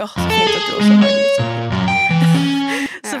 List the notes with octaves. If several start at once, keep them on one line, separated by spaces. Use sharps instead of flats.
F2
A4
G#4
G#3
C#5
A#2
F#2
G5
E3
C#4